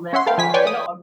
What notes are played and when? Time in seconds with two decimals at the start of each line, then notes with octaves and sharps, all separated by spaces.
0.13 C#4 C#5 E5 F#5 C6
0.26 A4 B4 F5 G5
0.38 F3 G#5 B6
0.54 B4 C#5 D5 G5 G#5 C#6
0.67 D#6